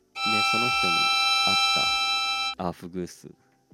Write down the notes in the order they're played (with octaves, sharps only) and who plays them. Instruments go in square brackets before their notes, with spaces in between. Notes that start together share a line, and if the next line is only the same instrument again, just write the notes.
[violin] G5 E6